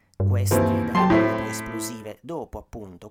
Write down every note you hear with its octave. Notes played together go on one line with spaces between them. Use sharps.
G2
D#2 E3 C4
F#3 G4 A5 C6
A2 A3 C4 E4